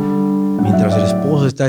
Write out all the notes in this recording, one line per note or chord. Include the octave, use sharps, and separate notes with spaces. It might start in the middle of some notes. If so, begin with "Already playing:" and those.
Already playing: D3 G3
A2 F#3 F#5 G5
E5 F#5
D5 E5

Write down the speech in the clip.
Mientras el esposo está